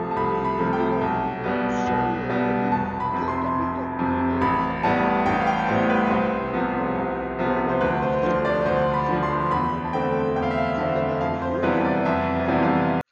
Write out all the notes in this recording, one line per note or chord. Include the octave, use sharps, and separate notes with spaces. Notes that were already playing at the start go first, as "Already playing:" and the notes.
Already playing: C2 C3 F3 A3 A5
A5
C2 B5
B5
C3 F3 A3
G5
B1
B2 G3 B3
B1
B2 G3 B3
F1 A5
B5
F2 C3
C6
F1
F2 C3
A1 B5
A2 G3 B3 A5
A1 G5
F5
G5
A2 G3 B3 C5
B4
C2 C5
C3 F3 B3
C2
C3 F3 B3
C5
D2 B4
C5
D3 F3 C5
D5
D2 C5
B5
D3 F3
C6
E2 B5
A5
D3 A3 C4 G5
E2 G5
F5
E5
F5
D3 A3 C4 E5
F2 F5
C5
C3 E3 G3 B3 B4
D5
F2 E5
C3 E3 G3 B3
F5